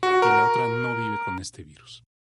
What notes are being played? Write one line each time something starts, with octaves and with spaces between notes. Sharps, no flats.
F#4
A#4